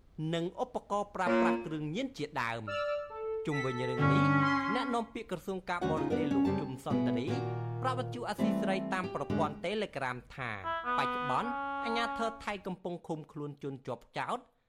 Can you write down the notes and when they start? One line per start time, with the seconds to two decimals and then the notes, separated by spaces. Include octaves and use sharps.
1.26 A#2 A#3 C#4
2.67 D5 E6 F6
3.10 A4
3.51 A4 B6
3.98 G2 D3 C#4
4.42 C6
5.81 D2 E3 C#4 F#4 C#5 F#5
5.96 C#3 D#4 F4
6.10 B3 D4 A#4
6.31 C#4
6.45 C#3 G3 C4 G4 A5
6.90 B2 B3 E4 G#4
7.27 A#2 D#3 A#3 F#4 A#4
8.38 E3 G3 A3 C4
9.04 G4
9.30 F#2 D3 G#3 G4
10.64 E4
10.85 B3
11.43 C#4